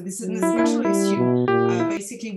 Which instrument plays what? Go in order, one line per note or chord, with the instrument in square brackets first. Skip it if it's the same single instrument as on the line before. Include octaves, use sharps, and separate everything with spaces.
[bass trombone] F#3
[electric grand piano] E4
[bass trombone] A#3
[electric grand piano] E4
D4
[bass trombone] G3 [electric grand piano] E4
[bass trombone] B2
[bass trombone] A#2 [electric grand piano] G4
[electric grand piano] E4